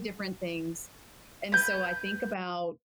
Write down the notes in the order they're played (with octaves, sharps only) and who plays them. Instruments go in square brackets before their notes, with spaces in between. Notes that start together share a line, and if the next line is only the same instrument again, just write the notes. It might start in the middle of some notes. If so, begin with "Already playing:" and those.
[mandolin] B4 G6